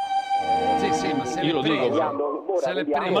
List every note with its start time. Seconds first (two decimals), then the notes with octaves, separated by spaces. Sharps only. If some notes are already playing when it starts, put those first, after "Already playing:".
Already playing: G5
0.41 F2 D#3 A#3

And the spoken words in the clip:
Eh, Sì, sì, ma se io le lo dico, prese, ora se le Eh, ma